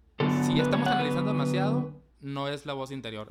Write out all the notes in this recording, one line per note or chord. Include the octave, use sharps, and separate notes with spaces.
D3 F#3 B3 D4 A4
B4
C#5
F#5
B4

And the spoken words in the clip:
si estamos analizando demasiado, no es la voz interior.